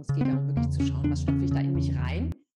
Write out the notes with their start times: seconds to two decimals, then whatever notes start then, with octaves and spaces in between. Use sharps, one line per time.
0.09 C#3
0.21 B3
0.25 C4
0.33 C#3
0.56 E2 A#3
0.80 C#3 C#4
1.04 E2 D4
1.28 C#3 C#4
1.51 C#3
1.75 E2
1.99 E2